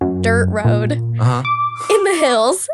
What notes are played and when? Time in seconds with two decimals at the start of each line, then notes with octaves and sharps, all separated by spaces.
0.01 F#2
0.65 A#2
1.45 D6